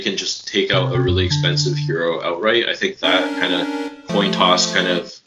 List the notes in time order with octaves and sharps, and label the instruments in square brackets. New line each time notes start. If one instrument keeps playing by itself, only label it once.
[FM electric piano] C3
C3
F#2
D3
[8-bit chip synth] C#4 D4 A#4
F3 A3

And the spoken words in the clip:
can just take out a really expensive hero outright. I think that kind of coin toss kind of